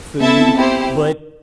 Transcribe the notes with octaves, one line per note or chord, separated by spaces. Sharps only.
B3 E4 A4 E5 A5
C4
C4 E4 G4 C5